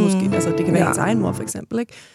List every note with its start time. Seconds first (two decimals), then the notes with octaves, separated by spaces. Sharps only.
0.25 C3
0.31 D2 D3 E4 A4 E5
0.63 D2 D3
0.90 D3
0.96 C2 C3
1.11 A2
1.20 G2
1.27 F2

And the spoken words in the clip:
Måske, altså det kan være ja. Ja. ens egen mor for eksempel, ikke?